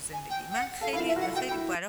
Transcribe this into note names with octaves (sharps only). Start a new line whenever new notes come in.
G#5
G5
G5
F#5
A4 F5
E4 F5
F4
E5
F#4 F#5
F#4 G5
G5
E4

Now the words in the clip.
زندگی. من خیلی خیلی برای